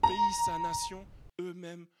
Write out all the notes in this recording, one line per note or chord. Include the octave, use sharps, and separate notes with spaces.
A#5